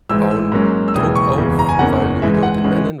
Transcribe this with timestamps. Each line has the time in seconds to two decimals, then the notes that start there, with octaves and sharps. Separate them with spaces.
0.09 G#1 G#2 E3 E6
0.31 E6
0.52 G#2 F#3 A#3 C#4
0.88 E6
0.94 E1 D#2 C#3 E3 D#6
1.15 C#6
1.36 F#1 E2 C#3 E3
1.59 A#5
1.69 G#5
1.79 F#1 E2 D#3 A#3 C#4 F#5
2.22 G#2 E3 G#3 E5
2.43 F#5
2.64 G#2 E3 G#3 C#4